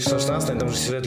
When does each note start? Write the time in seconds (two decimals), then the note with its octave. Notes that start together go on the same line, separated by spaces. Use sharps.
0.06 C#3 C#4 C#5
0.31 D#2
0.56 D#2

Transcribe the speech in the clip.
16, на этом же сюжет